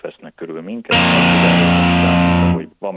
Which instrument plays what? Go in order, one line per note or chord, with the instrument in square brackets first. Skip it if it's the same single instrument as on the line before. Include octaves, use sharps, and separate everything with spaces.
[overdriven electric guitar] F2 A#3